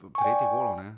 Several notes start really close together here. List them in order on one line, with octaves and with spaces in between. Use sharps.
C#6 G#5 G5 D5